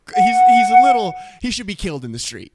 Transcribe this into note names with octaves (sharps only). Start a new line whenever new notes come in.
F#5